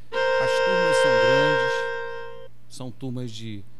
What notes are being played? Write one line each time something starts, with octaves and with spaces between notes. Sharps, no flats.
A#4 C5